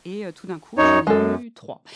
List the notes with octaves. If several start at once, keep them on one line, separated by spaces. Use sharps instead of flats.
F#2 D#4 C#5
F#2 G#3 A4